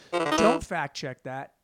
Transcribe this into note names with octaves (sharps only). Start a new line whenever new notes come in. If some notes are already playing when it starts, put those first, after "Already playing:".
F3
E3
D3
D#4
E3